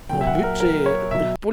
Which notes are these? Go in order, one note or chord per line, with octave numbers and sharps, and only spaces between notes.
A#2 F#3 G5
E5
F#5
A#4
A#4
C#5
B2 F#3 E5